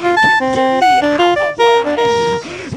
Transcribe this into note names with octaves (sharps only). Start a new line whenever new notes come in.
F4
A5
C4
C4
F#5
D4
F4
D5
A#4
D4
A#4